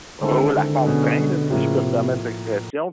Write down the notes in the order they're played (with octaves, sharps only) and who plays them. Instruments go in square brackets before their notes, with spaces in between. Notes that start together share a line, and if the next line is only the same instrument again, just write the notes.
[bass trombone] D3 [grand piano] D#3 G#3 C4 E4 A4
[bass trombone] D3
[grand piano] B2 G#3 C#4
[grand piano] A2 F3 A#3 [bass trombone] C#3
[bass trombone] C3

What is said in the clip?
roule à fond de train, si je peux me permettre l'expression,